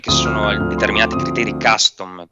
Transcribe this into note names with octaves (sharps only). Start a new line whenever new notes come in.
D2 D3 F3 C4 D#6
F6
F6
D2 D3 F3 C4 F6
C6
D6
D2 D3 F3 C4 D#6